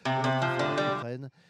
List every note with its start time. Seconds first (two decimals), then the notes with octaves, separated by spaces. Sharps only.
0.05 C3
0.24 C3
0.42 F3
0.59 D3
0.77 G3